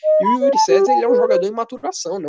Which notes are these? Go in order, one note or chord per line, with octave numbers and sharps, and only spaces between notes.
D#5
B5
C#5
A5
G4
G#5
B4
C5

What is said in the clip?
E o Yuri César, ele é um jogador em maturação, né?